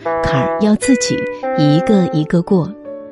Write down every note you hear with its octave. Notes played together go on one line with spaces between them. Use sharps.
E3
B4
C4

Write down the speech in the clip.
坎儿要自己一个一个过。